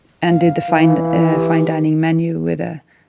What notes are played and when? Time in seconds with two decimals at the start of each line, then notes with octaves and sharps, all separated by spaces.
0.24 F5
0.69 E3
1.30 G4